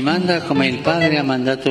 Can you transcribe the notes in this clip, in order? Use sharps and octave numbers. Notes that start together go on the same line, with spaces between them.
G3
C#3
C#3
F#3 A4
D3
D3 C#5
E3 E5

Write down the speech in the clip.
manda come il Padre ha mandato